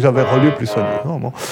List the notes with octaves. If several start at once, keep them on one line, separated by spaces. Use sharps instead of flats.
D2 G#3 A3 G#4 D5
D#2 G#2 D#5